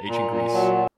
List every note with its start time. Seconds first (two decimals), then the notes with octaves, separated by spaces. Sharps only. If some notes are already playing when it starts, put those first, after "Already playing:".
Already playing: A#5
0.09 A#2
0.31 A#2
0.44 G#5
0.53 F#3 A5